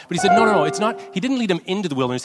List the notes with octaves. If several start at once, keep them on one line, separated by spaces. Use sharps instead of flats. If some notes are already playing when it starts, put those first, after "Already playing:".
F#5
F5
G4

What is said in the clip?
But he said no, no, no, it's not. He didn't lead him into the wilderness.